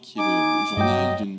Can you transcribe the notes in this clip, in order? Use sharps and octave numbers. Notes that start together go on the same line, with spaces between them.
D#4 G#5 D6
G2 F#3 D#5 G5